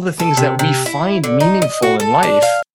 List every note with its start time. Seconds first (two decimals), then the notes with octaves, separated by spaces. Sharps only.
0.20 A4
0.37 C3
0.59 C3
0.86 E4
1.24 D3
1.40 D#4
1.62 D#5
1.82 F#4
2.00 A4
2.23 D4
2.42 F5